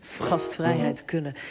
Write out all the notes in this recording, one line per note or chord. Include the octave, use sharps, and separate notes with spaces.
E4 F#4 G#4 A#4 B4 D#5
C3 F3 B3 F#4
A#3 B3 D4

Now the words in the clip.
gastvrijheid kunnen